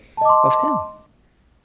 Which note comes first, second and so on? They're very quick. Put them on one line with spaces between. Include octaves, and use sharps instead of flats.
A5 D#5 D6 C6